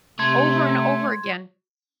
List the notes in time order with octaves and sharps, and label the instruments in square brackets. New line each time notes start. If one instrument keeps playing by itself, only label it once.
[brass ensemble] C3 [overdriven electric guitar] A3 [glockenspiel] C6 G#6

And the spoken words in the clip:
over and over again.